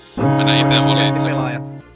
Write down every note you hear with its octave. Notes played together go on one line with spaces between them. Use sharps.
C#3 D#4